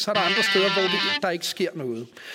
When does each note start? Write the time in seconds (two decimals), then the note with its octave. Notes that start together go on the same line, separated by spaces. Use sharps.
0.15 F3
0.25 G3
0.36 A3
0.46 G3
0.57 F3
0.67 G3
0.78 A3
0.88 F3
0.99 G3
1.09 D4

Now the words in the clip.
så er der andre steder, hvor det, der ikke sker noget.